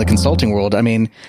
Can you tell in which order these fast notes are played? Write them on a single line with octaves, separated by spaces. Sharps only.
F2 F3 G3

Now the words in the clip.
the consulting world, I mean,